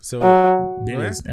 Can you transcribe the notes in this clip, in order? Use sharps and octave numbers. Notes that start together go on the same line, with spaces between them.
F#3